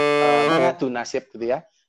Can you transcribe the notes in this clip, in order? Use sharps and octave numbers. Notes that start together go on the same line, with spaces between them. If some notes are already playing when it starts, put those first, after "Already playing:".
Already playing: D3
E3
C3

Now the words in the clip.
uh, mengadu nasib gitu ya